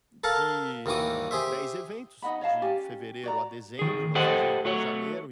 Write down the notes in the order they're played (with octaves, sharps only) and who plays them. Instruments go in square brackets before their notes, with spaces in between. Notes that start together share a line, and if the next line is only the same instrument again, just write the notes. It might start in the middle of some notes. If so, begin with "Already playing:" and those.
[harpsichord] A4 A#4 F5 F#5 A5
D#2 D#3 E3 F#4 D6 D#6
G4 G#4 C5 E5
[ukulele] D#4 D#5 F#5 B5
C#5 D#5 F5 A5
C#4 G4 D5 G#5
F#4 D5 A#5
[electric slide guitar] D#3 G#4
G4 A4 C5 D#5 F#5 G5
A3 F#4 C#5